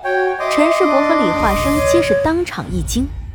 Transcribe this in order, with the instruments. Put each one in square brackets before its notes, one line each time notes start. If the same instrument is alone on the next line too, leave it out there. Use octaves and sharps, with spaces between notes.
[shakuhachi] F#4 [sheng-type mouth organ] C#5 G5
[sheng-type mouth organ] D#5 C6 D6 [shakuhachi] E5
[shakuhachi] D4
C#5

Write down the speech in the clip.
陈世伯和李化生皆是当场一惊，